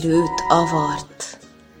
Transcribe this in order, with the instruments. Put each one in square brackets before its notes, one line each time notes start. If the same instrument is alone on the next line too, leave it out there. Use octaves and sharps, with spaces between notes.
[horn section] F#3 A#5 B5